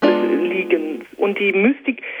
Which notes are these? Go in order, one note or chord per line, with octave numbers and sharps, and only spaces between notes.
G#3 B3 D4 F4 D5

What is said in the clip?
liegen. Und die Mystik,